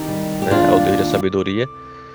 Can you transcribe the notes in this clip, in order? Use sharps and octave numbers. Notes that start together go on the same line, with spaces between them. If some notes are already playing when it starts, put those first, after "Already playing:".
Already playing: D#3 D#4 G4
G3
G4
D#2 D4 F4
D#2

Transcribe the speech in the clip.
né, ao Deus da sabedoria,